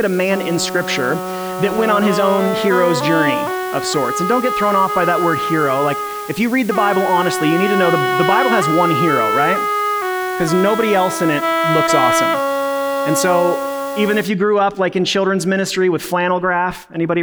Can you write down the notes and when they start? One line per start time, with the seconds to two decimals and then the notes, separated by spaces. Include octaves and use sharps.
0.20 F#3
2.01 F#3
2.07 G#3
2.39 A3
2.70 B3
3.01 D4
3.47 F#4
3.94 G#4
4.41 G#4
4.87 G#4
6.71 G#4
6.75 F#4
8.62 G#4
9.08 A4
9.54 G#4
10.02 F#4
10.48 E4
11.41 E4
11.88 E4
12.34 C#4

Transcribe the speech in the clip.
at a man in Scripture that went on his own hero's journey of sorts. And don't get thrown off by that word hero. Like, if you read the Bible honestly, you need to know the, the Bible has one hero, right? because nobody else in it looks awesome. And so, even if you grew up like in children's ministry with flannel graph, anybody